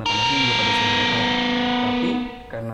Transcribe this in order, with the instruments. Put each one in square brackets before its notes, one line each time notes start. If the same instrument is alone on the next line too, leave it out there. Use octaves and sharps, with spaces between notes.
[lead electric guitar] B3 A#4